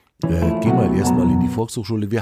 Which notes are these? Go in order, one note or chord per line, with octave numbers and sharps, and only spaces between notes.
E3 C#4
F3 A3 E4
C3 F#3 A3 B3 F#4
B1 F#2 F#3 B3 A5 A#5